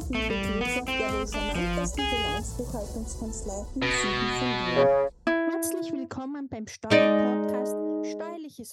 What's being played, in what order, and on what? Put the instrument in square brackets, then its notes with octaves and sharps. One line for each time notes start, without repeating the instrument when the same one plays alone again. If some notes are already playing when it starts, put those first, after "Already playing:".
[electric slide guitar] A3
G3
B3
C4
D4
F3
G#4
[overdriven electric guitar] B2
[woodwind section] C#3
[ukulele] E4
[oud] G#3 D#4 D5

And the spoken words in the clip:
Fibo Kloser, der wohl charmantesten Bilanzbuchhaltungskanzlei im Süden von Wien. Herzlich willkommen beim Steuerpodcast Steuerliches